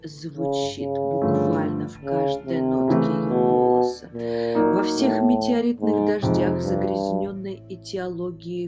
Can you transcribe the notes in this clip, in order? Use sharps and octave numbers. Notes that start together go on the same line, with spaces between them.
C#3
C#3
G2 D3 F3 A3
C#3
C3
C#3 E3 A3
B2
A#2
F#3 A#3 D#4
A2
G#2
F2 G#2 C3 F3
G2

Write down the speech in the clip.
звучит буквально в каждой нотке ее голоса. Во всех метеоритных дождях загрязненной этиологии